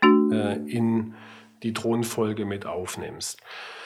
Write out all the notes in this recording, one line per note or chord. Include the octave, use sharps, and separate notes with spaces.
A3 D4 F#4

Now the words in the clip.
äh, in die Thronfolge mit aufnimmst.